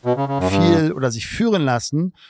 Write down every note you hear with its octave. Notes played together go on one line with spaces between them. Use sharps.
B2
C#3
C#3
F#2
G2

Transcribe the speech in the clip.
viel oder sich führen lassen